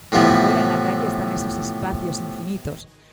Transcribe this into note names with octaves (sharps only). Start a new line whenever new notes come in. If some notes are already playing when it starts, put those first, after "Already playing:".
A2 C3 E3 F3 B3 E4